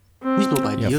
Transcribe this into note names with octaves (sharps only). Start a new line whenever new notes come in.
C4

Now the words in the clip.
Nicht nur bei Ja, dir,